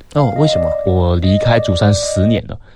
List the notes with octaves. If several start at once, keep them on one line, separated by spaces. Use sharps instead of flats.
F5
D#5
D5
D#5
D5
D5
D5
D#5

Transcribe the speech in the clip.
哦，为什么？我离开竹山十年了，